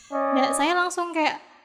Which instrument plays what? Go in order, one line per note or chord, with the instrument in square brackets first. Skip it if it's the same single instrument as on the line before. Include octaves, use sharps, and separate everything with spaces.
[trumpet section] C#4 D5 D#5